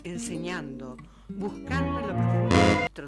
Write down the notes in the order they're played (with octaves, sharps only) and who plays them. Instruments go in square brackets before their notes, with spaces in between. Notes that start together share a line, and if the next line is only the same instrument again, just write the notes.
[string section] E2 C#4
A#2 F3
[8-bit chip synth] F2 G#2 [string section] B4 F5